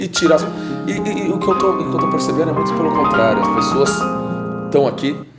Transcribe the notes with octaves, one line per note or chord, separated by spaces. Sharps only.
F6
F3 D#6
G#3
D#4
C#3
F3
G#3
D#4
C#3
G3 C6
D#6
C4 C#6
D#4
C3
G3 C#6
C4
D#4
C3
G3 C6
A#3
D#4 A#5
C6
C#3
D#6
G3 F6
F6
A#3
A#5
D#4 C#6
C#3 D#6
F3 D#6
G#3 F6
C4 D#6
A#2
F3
G#3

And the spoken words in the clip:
e tirar. E, e, e, o que eu estou percebendo é muito pelo contrário. As pessoas estão aqui,